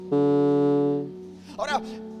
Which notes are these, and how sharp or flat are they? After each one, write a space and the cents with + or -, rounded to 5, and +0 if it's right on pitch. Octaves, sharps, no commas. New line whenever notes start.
D3 -40